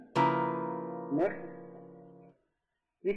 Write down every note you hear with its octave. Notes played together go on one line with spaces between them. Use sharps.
C#3 F3 A#3 E4 B4 A#5